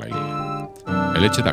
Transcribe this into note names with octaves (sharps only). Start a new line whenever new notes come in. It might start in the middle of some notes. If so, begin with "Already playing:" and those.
D3 G#3 F4 E6
F#2 C3 E3 D4 E6